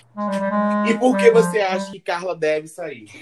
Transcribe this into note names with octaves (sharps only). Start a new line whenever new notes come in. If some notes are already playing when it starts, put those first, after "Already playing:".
G#3
G3
G3
G#3
G3
F3
G3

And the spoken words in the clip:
E por que você acha que Carla deve sair?